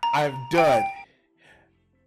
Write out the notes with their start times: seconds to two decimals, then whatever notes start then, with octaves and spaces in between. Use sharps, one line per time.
0.03 A#5
0.58 G5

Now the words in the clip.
I'm done.